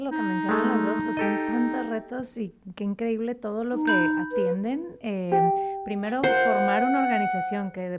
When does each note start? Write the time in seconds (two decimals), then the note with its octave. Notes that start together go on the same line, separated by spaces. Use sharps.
0.12 D#4
0.49 G#3 A3
1.17 G4 A4 D#5
3.73 D#4
3.87 B5 G6
4.32 B4
5.32 G4
6.24 F4 A#4 C5 F#5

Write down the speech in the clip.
lo que mencionan las dos, pues son tantos retos y qué increíble todo lo que atienden. Eh, primero, formar una organización que de